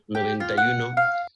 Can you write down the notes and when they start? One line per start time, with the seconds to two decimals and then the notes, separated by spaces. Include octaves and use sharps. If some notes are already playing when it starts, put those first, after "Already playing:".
0.15 G4
0.40 F4
0.57 F#5
0.97 F5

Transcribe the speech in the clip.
91